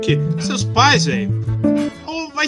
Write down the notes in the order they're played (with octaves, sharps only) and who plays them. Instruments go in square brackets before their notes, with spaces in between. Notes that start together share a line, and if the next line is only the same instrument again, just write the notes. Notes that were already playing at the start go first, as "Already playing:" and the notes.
Already playing: [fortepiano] A3
[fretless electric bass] D3
E3
G3
A2
A2
E3
G3
A2
A2
[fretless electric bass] A3 [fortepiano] D4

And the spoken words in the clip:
quê. Seus pais, velho. Vai